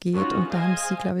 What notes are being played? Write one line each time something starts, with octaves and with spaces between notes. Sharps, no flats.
C#4 D#4 F4 F#4
G#4 C5 D#5 F5 G#5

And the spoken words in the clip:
geht und da haben Sie, glaube